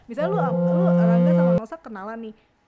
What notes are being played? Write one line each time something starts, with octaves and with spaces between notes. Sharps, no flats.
F3
E3
F3